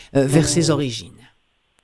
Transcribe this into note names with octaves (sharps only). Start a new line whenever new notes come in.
B2
D3
A2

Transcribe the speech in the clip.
euh, vers ses origines.